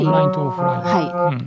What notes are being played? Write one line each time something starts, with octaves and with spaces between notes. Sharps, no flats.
F#3
F3
F3
F3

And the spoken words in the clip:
オンラインとオフライン。はい、うん。